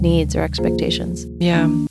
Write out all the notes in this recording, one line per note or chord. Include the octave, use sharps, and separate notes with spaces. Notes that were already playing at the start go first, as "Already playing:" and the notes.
Already playing: D2 C3 D#3 G3
F3 A#3 F4 G#4 C5
D#3 A#3 D4